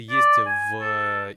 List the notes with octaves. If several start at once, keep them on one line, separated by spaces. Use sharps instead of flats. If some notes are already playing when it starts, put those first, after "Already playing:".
D5
G#5
A4